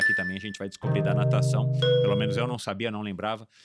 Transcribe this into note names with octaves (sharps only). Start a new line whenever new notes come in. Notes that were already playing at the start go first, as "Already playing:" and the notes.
A6
C3 D#3
B4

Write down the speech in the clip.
aqui também a gente vai descobrir da natação. Pelo menos eu não sabia, não lembrava